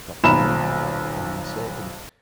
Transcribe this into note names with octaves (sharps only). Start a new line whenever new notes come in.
D#1 B1 A#5 B5 E7